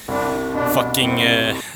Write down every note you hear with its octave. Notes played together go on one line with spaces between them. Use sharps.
C2 D4
B2 D4
C2 C4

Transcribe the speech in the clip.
fucking, eh,